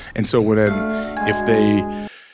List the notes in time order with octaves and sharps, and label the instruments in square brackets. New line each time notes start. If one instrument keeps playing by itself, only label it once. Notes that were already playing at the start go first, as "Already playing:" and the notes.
[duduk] A3 [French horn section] D4 F#4 [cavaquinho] F5
[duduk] G#3 [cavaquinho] G#5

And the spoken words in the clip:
And so when if they